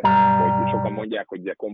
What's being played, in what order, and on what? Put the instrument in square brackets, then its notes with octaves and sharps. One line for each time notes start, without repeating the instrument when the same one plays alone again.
[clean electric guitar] B1 G2 G3 A#5